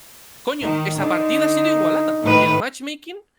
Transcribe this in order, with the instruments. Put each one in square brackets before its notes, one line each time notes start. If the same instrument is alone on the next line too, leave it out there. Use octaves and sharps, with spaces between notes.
[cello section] D#3
[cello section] D3 [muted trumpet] D#4
[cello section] A2 D#3 B4